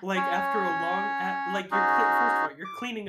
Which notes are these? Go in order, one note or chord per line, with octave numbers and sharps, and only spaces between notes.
C#4 C#5
C#4 D#4 F#4 G#4
D6